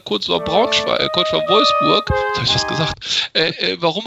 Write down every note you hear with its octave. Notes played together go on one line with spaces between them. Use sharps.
A3 D5
D#5
D5 D#5
G#4 C5
D#4 G4 G#5 C6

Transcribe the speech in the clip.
kurz vor Braunschweig, äh, kurz vor Wolfsburg, jetzt habe ich was gesagt, äh, äh, warum